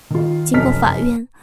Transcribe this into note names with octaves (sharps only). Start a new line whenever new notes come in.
D#3 F4
F1 F#2 F6 B6